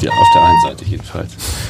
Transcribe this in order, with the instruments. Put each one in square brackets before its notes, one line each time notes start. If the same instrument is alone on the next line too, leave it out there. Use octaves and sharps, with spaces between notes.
[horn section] A#5